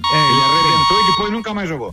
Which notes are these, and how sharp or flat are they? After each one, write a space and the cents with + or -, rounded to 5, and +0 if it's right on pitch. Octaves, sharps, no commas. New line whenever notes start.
A#5 +20 C#6 +0